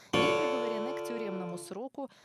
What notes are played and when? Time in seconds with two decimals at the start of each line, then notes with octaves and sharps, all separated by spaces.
0.14 D3 F4 C#5